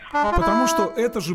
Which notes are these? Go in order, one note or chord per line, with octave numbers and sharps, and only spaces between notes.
D4
G#3
F4
E4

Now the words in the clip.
Потому что это же